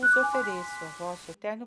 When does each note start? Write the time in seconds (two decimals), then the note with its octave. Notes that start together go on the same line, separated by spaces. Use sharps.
0.03 F#6
0.13 D6
0.23 G#5
0.33 C6
0.43 B6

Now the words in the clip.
os ofereço a vosso eterno